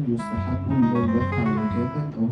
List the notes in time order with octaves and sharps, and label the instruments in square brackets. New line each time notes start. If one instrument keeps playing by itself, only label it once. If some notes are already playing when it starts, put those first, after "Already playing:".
[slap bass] G#3 [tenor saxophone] E4
[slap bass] F#2
F#2
[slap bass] C#3 [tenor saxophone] D#4
[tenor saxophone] D#4
[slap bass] G#3
[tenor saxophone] C#4
[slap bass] F#2 [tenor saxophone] C4
[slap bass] F#2 [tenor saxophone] C4
[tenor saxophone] G#4
[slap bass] C#3
[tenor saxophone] F#4
[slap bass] G#3
[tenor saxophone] E4
[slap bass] F#2